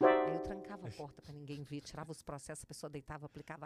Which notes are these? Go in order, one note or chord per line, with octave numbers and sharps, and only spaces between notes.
D#4 F#4 G4 C5 D5 E5